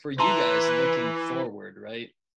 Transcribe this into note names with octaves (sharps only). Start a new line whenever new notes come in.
E3 B4 A5 A#5 C6